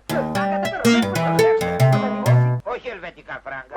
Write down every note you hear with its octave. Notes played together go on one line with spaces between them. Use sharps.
D#2
G3
E5
A#3
G2
E3
A4
F2
C3
G#3
B2